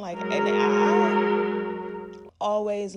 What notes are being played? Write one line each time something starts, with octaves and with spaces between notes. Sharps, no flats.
F#3 G#3 A#4